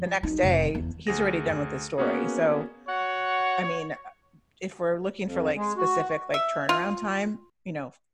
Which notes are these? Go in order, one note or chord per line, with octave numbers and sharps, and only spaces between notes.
D#4
F1
E2
D2 G#4 A#6
A#3 B3 C#4 F#4 G#4
F#4 C#5 F#5 F#6
F2
G#3
F#4
E5
F4